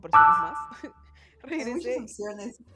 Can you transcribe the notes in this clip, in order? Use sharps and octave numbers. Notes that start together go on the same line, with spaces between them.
A5 D6 E6 F#6